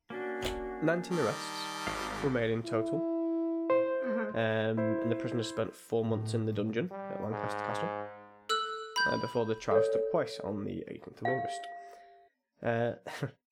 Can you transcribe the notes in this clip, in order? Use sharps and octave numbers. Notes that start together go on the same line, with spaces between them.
A#3 C#4 D4 F#4
D#3 G3 A5
G#1 F5 F#5
E4
C5
E4 C5
A2
G3
G#2
A4 E6 F#6
B5 G6
A4 C#5
G4 F5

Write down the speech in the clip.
nineteen arrests were made in total. Uh-huh. Um, and the prisoners spent four months in the dungeon at Lancaster Castle uh, before the trials took place on the 18th of August. Uh,